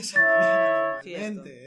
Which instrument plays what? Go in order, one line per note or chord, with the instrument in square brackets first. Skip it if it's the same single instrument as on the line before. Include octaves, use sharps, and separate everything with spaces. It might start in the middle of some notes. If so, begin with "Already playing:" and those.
[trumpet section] E4 C#5 E5 [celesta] A6